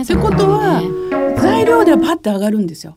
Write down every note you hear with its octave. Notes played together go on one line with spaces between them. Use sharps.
D2 A#4
D#3 F#4 E6
C#4 D#5 F5
A2 C4 F4
E4